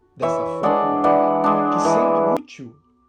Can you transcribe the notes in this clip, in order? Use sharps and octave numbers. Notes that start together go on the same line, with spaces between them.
E3 C#5 E5
G#3 D4 D5 F#5
E3 D5 F#5
G#3 D4
E3